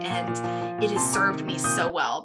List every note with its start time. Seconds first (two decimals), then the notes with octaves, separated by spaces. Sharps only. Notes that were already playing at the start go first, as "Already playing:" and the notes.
Already playing: F3
0.10 A#2
0.28 A#2
0.44 F3
0.61 F3
0.78 A#2
0.96 C3 A5 C6
1.13 D#3 A#5 D6
1.30 D#3
1.48 C3
1.64 A#2 D#6 G6